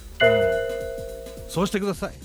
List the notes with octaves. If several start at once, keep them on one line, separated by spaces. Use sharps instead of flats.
A#4 C5 E5 F#6 C7 F#7